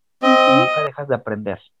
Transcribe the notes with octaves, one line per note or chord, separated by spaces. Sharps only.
C4 D#5